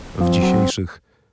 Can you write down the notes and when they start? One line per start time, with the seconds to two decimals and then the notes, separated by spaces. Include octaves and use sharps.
0.21 F3 C4
0.42 F#3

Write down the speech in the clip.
w dzisiejszych